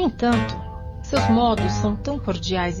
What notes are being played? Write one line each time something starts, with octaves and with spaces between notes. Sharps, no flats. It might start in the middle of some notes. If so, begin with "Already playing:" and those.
A2
G2
G#2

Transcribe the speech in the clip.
entanto, seus modos são tão cordiais